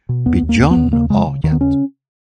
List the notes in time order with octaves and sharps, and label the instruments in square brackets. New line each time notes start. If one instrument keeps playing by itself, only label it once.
[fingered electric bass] B2
D#2 B3
D#2
A#3
D#2
B3
D#2
C#3 A#3
C#3 G#3
C#3
D#2 D#3
B3
C#3 C#4